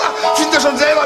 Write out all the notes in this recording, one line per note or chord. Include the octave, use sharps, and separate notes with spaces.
E5 F#5 A#5 B5 D#6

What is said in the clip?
Sind ja schon selber